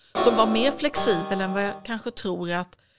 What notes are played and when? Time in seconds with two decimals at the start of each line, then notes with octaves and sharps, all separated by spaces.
0.15 A1 E2 F4 F#4 E5 G5
0.95 D#3 G3 G#5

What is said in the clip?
som var mer flexibel än vad jag kanske tror att